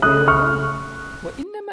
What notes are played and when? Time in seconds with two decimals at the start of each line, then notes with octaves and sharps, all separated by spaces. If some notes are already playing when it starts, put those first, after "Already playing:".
0.02 C#3 A3 C#4 D#6 F#6
0.28 C#6 F6